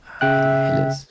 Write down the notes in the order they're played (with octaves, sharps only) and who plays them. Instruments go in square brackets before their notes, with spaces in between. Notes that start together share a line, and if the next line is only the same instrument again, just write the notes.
[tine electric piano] C#3 G5 F#6 [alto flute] E5